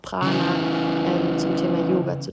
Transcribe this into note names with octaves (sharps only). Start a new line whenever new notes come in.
C#3 E3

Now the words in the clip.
Prana ähm, zum Thema Yoga zu